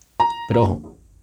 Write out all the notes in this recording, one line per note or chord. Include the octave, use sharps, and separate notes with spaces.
A#5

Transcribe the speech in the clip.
pero